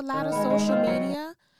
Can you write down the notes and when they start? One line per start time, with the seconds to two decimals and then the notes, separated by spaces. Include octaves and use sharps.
0.13 D#3
0.32 G#3 B3
0.50 G#3
0.68 C4 F4
0.87 F#3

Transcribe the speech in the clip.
lot of social media.